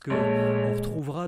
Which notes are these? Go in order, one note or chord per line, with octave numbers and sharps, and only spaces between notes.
A#1 A#2 G#3 A3 A4 C#5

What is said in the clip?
que on retrouvera